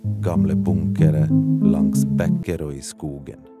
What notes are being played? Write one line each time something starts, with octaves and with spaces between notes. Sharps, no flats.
G#2
G3
G#2
D#3
C4
G#3
C#3
F3